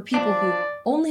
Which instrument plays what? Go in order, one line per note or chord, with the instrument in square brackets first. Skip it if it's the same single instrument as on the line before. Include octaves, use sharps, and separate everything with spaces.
[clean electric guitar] F3 D4 [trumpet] D5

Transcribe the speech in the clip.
people who only